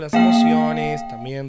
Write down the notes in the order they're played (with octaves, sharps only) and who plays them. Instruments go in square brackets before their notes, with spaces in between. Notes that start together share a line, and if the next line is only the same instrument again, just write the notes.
[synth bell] A#3 F5 G5